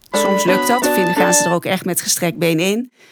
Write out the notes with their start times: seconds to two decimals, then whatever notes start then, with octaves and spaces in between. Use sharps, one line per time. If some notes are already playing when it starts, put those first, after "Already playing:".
0.13 G#3 D4 A4 D5 B5
0.47 B3 D4 F#4 C#5 B5
0.82 B3 D4 F#4 B4 D5 A5
1.16 D4 A4 D5 A5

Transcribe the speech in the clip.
Soms lukt dat, vinden, gaan ze er ook echt met gestrekt been in.